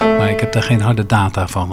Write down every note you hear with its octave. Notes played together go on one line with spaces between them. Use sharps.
A3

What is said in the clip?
Maar ik heb daar geen harde data van.